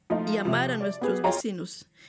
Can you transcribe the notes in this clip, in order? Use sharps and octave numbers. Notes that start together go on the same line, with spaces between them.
F3 A3 D#4 F4
C3 F3
D5
B3 G4 G#4 B4
F4 G#4 C#5 D#5 G5 A#5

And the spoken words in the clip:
y amar a nuestros vecinos.